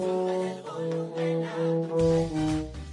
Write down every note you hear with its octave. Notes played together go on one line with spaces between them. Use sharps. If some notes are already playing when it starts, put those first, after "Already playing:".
Already playing: F#3
E3
E3
E3
E3
D#3